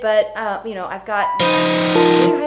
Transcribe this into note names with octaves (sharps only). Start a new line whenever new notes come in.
B5
F3 D#4 C5
F4 A#4 A5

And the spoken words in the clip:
but uh, you know, I've got a junior high